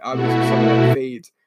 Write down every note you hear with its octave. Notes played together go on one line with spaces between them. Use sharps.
B2 A3 E4 F#4